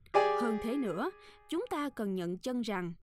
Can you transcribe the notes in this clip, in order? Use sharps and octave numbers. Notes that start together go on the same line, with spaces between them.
G4 G#4 D5 G#5